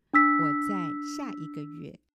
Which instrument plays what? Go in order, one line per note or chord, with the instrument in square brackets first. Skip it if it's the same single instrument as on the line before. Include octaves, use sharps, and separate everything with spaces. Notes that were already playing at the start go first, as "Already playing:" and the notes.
[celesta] D4 E6 B6